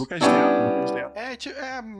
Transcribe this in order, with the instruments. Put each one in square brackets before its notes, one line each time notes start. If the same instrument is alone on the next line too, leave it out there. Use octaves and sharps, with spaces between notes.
[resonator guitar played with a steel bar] G3 B3 C#4 D4 E4